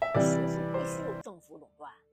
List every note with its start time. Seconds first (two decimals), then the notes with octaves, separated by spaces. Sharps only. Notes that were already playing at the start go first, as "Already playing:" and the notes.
0.02 E5
0.14 C3 E3 G3 D5
0.74 C5